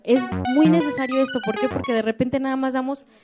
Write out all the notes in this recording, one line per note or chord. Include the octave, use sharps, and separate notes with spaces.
F#4
F#2
F#5
F3
B4
B6
D#6
F#6
G5
G#4
F#2
C#6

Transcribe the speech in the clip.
Es muy necesario esto, ¿por qué? Porque de repente nada más damos